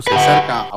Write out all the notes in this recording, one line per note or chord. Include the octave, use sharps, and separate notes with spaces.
G4 B4 F#5